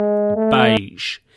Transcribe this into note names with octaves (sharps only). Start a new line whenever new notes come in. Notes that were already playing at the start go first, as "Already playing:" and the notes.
Already playing: G#3
A3